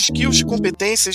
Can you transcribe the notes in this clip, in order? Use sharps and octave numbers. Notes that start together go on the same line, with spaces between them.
D#2
E4
G#3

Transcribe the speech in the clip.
skills, de competências,